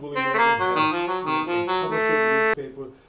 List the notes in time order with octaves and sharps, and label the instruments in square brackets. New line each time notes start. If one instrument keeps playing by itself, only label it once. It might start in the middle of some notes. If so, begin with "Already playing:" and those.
[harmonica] C4
A3
A#3
F#3
D#3
F3
F#3
D#3
F3
F#3
A3